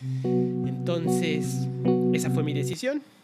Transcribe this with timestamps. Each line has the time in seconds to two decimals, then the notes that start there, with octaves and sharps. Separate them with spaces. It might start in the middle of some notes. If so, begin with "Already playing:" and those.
Already playing: C3
0.24 F#3 B3 F#4
0.64 C3
1.05 F#3 B3 F#4
1.44 C3
1.85 F#3 B3 F#4
2.24 C3